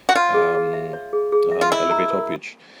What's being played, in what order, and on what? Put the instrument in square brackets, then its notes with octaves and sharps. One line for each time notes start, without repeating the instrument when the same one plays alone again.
[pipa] F#4
[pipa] F4 [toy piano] C#5
[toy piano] G#4
G#4
E5
C#5
G#4
G#4
E5
[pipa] F4
[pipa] E4 [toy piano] D#5
[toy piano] A#5
A#4